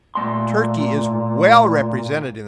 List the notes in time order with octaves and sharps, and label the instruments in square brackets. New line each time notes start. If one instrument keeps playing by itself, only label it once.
[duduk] A#2 [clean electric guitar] A3 C6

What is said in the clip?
Turkey is well represented in